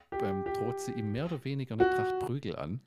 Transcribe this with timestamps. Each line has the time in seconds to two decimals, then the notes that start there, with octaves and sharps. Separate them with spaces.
0.12 G4
0.46 G4
1.80 F#4